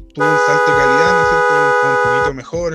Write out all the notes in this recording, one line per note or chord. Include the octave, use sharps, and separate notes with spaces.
G#4 B4